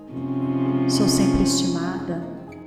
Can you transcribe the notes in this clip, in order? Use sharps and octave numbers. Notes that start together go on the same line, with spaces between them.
C3 F3 C#4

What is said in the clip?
Sou sempre estimada